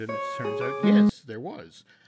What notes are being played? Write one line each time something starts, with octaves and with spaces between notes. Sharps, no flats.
C#5
G#4
D6
G#3